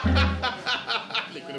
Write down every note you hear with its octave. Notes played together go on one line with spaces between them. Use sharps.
E2 G3 C4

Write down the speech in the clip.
les